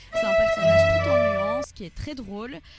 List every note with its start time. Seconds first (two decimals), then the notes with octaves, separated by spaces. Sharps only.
0.13 E5
0.58 F#2 E3 E5
1.03 D5